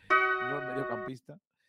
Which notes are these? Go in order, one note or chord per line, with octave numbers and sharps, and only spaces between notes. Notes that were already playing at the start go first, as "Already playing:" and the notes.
F#4 D#5 F#5